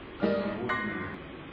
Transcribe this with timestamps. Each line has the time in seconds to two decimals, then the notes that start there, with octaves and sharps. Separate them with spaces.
0.20 G3 G#3 A#3 D5 F6
0.69 C6 D6 F#6 G#6 A#6 C7